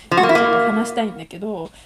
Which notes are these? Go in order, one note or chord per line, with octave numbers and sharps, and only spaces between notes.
F3
F#4
A#3
E4
A#3